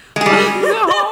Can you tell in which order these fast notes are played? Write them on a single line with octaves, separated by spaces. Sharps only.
G#3 G#4 G3